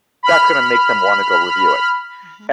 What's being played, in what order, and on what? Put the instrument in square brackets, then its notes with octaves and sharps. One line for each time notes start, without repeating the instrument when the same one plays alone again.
[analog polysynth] B5 F6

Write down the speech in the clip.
That's going to make them want to go review it. Mhm.